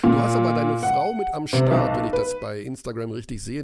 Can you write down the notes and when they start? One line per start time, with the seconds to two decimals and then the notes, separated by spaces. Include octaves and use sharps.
0.04 A#2
0.83 F#5
1.53 C3
1.71 B1
2.13 B4